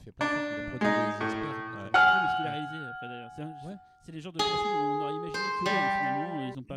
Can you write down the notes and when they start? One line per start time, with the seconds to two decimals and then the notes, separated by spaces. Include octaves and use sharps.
0.21 D4
0.81 G#3 D#4
1.21 A2
1.94 F#5 G#5 F6
4.39 G#4
5.34 C5
5.66 G3